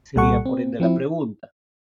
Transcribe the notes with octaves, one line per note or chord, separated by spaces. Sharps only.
C2 A#2 G3 A4 F#5 C#6
C4
F3 C4 E4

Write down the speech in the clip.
Sería por ende la pregunta.